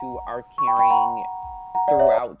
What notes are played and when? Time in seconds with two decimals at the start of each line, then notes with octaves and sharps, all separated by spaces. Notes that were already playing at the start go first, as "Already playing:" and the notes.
Already playing: F#5 A#5
0.58 C#6
0.67 G5 B5
0.79 G5 B5
0.91 F#5 A#5
1.75 F#5 A#5
1.88 D5 F#5
1.99 C#5 E5